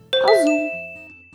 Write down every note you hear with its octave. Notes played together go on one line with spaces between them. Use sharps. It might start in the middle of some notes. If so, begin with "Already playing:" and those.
C5
E5